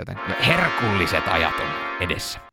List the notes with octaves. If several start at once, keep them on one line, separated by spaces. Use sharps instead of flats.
G3 A3 A#3 C4 C#4 F4